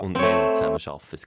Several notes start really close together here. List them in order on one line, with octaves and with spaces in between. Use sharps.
C4 C#5 A3